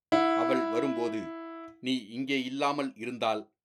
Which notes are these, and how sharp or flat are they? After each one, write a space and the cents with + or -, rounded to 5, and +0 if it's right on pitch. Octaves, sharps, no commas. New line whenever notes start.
E4 +0 F#5 -30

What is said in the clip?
அவள் வரும்போது நீ இங்கே இல்லாமல் இருந்தால்